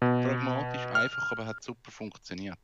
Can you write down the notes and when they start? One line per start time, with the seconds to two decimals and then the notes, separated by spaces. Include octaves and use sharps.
0.02 B2
0.95 F6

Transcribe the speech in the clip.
pragmatisch, einfach, aber hat super funktioniert.